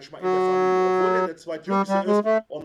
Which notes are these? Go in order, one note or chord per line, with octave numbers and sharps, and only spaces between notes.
F#3
G3
G3
G#3
A3